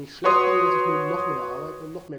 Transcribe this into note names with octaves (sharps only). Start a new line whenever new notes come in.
F#4 B4 C#5 C6 D#6